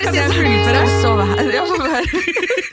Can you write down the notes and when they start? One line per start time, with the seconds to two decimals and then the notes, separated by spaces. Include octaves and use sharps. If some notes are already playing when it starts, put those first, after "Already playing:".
0.01 F#2
0.45 G#4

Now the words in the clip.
Kan jeg sånn, fullføre? Skal du sove her? Ja, høre.